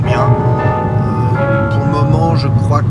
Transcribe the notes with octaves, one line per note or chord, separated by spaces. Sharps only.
B2 D3 D#3 G#3
B3
D#3 B3 D4 A5
C#4 E4 F5